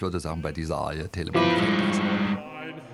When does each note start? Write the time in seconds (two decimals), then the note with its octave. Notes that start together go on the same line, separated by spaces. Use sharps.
1.34 E2 F3 E4 B4 D6
1.57 G2 G#3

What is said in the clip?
würde sagen, bei dieser Arie Telemann gefällt das. Allein